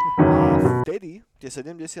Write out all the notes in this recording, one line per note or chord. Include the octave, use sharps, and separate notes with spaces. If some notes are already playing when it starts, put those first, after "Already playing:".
Already playing: B5
F#1 E2 D#3 F#3 C#4
B2